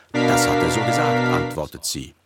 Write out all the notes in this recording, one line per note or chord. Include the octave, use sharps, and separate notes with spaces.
B2 D4 A#4 F5 B6